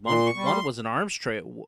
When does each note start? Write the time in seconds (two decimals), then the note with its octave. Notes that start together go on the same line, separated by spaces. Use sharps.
0.07 A#2 C6
0.26 C#6
0.36 G3
0.46 C6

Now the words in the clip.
One one was an arms trade.